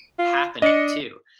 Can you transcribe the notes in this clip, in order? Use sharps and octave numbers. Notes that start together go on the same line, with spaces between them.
F4
D4 D#5 C#7